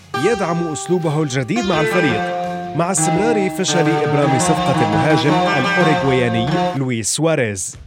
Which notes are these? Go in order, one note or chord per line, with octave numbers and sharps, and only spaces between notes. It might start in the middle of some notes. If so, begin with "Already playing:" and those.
G4
F4
A3
G3
F3
D#3
D3
D3
D3
D#3
F3
F3
D#3
D#3
D#3
F3
G3
G3
F3
D#3
F3